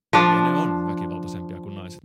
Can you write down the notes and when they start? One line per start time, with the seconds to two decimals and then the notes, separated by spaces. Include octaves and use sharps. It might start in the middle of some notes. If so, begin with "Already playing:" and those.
0.13 F3 D4